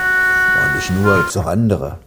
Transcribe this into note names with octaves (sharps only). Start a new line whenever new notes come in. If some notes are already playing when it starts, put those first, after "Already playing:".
Already playing: F#4
F4